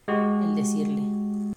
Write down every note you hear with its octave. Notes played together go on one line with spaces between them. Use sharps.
G#3 F#4 G4